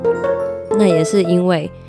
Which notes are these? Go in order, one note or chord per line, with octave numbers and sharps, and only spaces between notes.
A#4
C#5
A4
E5
E5